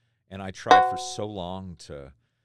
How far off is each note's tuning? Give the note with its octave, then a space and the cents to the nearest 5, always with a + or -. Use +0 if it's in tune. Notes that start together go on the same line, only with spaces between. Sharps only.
F#4 +0 C5 -30